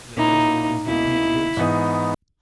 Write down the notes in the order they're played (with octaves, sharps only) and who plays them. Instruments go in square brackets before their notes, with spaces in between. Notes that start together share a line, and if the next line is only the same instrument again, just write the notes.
[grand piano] A#2 A#3 C#4 E4 [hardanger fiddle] D#4
[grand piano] C#2 B2 A#3 D#4 [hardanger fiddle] E4
[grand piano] G#2 E3 B3 D#4